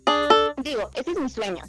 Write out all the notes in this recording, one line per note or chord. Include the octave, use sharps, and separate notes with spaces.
D4 G#4
A4